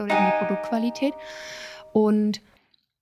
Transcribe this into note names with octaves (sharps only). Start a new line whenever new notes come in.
D#4 G4 F#5 G#5